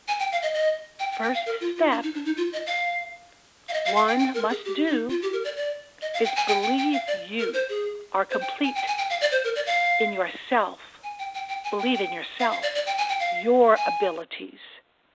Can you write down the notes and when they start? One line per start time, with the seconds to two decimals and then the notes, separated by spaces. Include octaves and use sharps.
0.08 G#5
0.19 G5
0.32 F5
0.42 D#5
0.54 D#5
1.00 G5
1.12 G5
1.23 G5
1.34 F5
1.46 A#4
1.61 F4
1.77 F4
1.91 D4
2.03 D#4
2.15 D4
2.25 D#4
2.37 F4
2.52 D#5
2.67 F5
3.69 F5
3.73 D#5
3.85 F5
3.96 F5
4.08 G5
4.19 G5
4.34 A#4
4.50 G#4
4.65 G4
4.87 D#4
5.10 F4
5.22 G4
5.33 A#4
5.44 D5
5.57 D5
6.02 D#5
6.14 F5
6.24 G5
6.36 G#5
6.48 G5
6.62 G5
6.78 G5
6.93 F5
7.07 D5
7.39 A#4
7.54 C5
7.69 G#4
8.30 C5
8.41 G5
8.64 G#5
8.75 G5
8.87 G#5
8.98 G5
9.10 F5
9.21 D5
9.32 C5
9.44 A#4
9.56 D5
9.67 F5
11.04 G#5
11.19 G5
11.34 G5
11.49 G5
11.64 G#5
11.79 G5
11.95 G5
12.40 F5
12.51 F5
12.63 D5
12.75 D5
12.86 G5
12.98 G#5
13.09 G5
13.20 F5
13.77 G#5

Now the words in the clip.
First step one must do is believe you are complete in yourself. Believe in yourself, your abilities.